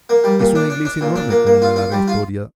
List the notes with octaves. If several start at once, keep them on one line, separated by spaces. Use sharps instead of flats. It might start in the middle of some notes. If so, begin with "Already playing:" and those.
A#3
G3
A#2
D4
D4
D4
A#2
D4
A#3
A#3
F4
F4
G3
F4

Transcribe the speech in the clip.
Es una iglesia enorme con una larga historia